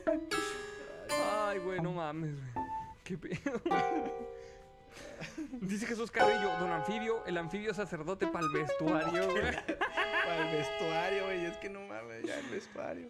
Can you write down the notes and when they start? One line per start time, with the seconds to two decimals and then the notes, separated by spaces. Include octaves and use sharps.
0.07 D#4 E4
0.31 G4 G#4 E6 C#7
1.09 D4 D5 C6
1.78 E3
2.56 A5
3.71 G4 A#4 C5 F#5
6.19 G#4 C5 F#5
8.23 E4
8.41 D#6
8.54 F#4
8.69 C#5
8.86 D#4
9.00 E6
9.14 E5
9.29 C5
9.42 D#2
9.89 G#4 E5